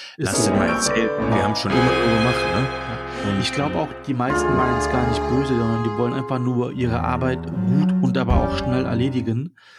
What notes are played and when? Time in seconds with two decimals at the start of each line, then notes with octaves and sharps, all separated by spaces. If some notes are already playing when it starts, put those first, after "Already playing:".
0.32 B3 C#4 D#4 E4 G#4 A#4
0.51 A#1 A#2 G3 C4 G4
0.68 C#6 E6 F6 G6 D7
0.86 D3 D4 B4 D5
1.18 A#1 A2 C#4
1.32 B4 D#5 F5 G#5 A#5 D6
1.70 C2 F3 G#4 C5 G#5
3.14 C4
4.30 D2 F4 G#4
6.74 E2
7.49 F3 F#3
8.30 F#2 G3 C#4
8.76 C3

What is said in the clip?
lass so. den mal erzählen. Wir ja. haben schon immer so gemacht, ne? Ja. Und ich glaube ähm, auch, die meisten ja. meinen es gar nicht böse, sondern die wollen einfach nur ihre Arbeit gut und aber auch schnell erledigen.